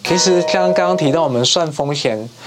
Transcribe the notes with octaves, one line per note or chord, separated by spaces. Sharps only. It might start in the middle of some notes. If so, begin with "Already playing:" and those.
F#3 B3 A#4 D#5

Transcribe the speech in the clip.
其实像刚刚提到，我们算风险，